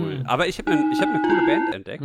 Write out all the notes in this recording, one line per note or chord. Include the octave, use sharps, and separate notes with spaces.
D#4
D#4
F4
E4